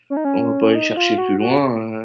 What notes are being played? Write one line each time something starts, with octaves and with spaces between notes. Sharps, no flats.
C#4
D#4
C#4
D#4
F4
F#4
F#4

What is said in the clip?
On va pas aller chercher plus loin.